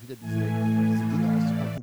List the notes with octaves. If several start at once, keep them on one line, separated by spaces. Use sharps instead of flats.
A2 E3 A3 G#5
F5
D5